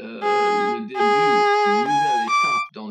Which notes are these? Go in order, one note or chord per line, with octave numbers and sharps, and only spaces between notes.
G#4
G#4
G#5
D6